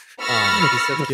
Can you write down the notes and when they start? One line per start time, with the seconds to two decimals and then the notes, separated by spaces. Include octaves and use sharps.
0.21 B5 C#6 E6 F6 A6 A#6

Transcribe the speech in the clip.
А, ты все-таки